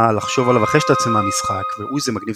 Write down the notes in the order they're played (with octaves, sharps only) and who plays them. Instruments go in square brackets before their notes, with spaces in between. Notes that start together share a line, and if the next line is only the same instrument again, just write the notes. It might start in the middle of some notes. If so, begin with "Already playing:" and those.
[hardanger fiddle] C5 [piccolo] D#6